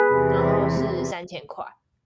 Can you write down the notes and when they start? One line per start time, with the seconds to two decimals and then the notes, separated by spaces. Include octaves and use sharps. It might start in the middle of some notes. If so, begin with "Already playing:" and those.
Already playing: G#4 B4
0.09 E2 C3 E3